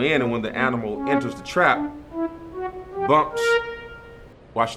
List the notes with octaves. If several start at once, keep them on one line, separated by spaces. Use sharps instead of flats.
B3
A#3
C#4
D4
E4
F#4
G4
A#4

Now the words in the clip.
in. And when the animal enters the trap, bumps, watch